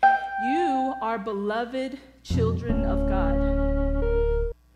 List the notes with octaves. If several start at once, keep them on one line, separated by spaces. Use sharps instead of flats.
G5
F2 B2
D1 A3 C#4
A#4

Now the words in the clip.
you are beloved children of God.